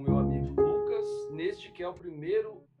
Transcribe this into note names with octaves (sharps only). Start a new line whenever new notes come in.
C#2
G#4